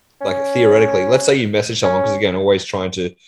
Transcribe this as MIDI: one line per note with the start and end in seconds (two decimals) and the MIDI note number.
0.21 1.38 61
1.84 2.17 61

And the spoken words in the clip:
like theoretically, let's say you message someone because again, always trying to